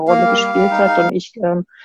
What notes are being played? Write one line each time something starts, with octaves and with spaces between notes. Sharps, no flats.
A#3 F5
G3
G3
G3
D#4
D#4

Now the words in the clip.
Rolle gespielt hat und ich ähm,